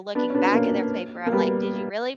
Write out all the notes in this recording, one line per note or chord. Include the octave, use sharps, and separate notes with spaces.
B3 D4
C#4
B3 D4
A#3 C#4
A#3
G3 B3